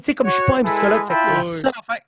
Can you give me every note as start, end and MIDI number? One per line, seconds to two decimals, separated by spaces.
0.24 0.52 66
0.24 0.52 73
0.65 1.03 56
0.65 1.03 64
0.65 1.03 68
0.65 1.03 69
0.65 1.03 71
0.65 1.03 80
1.09 1.39 64
1.09 1.39 65
1.09 1.39 76
1.09 1.39 79
1.09 1.39 81
1.09 1.39 83